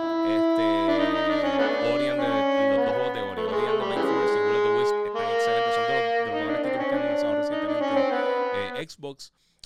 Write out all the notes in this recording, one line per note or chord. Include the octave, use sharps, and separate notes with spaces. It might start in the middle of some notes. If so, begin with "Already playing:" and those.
Already playing: E4
D4
D#4
D#4
D4
C#4
A3 B3 D4
C#4
B3
A3
A3
G#3
A3
G3
C#3 E3 G#3
A#3
D#4
D4
C4
C#4
D4
D#4
D4
C#4
C4
B3